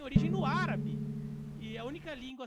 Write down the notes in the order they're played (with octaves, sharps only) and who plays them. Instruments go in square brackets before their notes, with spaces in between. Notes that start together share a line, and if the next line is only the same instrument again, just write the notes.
[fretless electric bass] D3 F#3 G#3 A3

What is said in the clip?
origem no árabe. E é a única língua